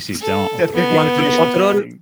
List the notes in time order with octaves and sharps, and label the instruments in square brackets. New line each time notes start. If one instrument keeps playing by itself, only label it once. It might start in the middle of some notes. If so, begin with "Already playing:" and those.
[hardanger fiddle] A4
B3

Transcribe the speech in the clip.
sí, se llama otro. Cuando. Stroll,